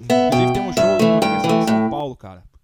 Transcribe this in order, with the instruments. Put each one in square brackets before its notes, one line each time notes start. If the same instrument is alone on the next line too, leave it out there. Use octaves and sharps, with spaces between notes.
[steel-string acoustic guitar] B3 E5
B2 G5
B3
G2 E5
E3 A3
G2 G5
E3
A3
A2